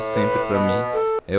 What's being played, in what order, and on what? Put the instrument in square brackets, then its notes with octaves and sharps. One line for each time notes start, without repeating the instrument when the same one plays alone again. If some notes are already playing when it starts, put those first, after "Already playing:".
Already playing: [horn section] A2
[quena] B4
[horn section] B2 [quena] B4
[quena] A4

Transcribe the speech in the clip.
sempre para mim, é